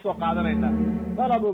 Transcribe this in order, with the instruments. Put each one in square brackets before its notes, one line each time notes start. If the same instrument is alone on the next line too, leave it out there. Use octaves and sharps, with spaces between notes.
[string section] D#2 F#3 A3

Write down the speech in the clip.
soo qaadanaynaa. Dalabu